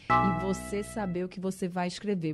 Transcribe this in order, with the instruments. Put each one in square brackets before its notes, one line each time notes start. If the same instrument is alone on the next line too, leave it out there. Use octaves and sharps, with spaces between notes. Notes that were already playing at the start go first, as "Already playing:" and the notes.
[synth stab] B1 E5 [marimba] G#5 C6 D6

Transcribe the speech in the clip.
e você saber o que você vai escrever.